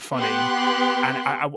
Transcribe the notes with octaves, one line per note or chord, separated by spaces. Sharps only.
B3 G4 C6 F#6